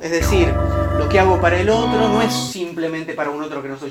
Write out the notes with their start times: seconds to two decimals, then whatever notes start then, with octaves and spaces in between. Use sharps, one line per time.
0.20 C#2 F#2 E4 D5
1.72 C3 B3 D#4 C#6